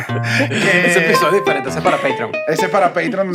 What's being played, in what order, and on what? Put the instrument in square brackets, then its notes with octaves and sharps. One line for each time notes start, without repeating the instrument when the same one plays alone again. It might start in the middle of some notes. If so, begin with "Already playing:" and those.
[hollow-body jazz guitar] A#2
F3
C5
G4
E2
C#5
A4
D#5
A4